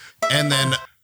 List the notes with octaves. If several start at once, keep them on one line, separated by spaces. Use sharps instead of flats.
E5
C5